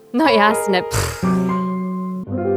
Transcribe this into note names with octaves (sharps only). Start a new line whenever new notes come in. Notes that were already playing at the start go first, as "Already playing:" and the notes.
C#5 B5
G#4 A#4 D#5
C3 F#3 D6
C6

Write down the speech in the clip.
No jasne. Pff.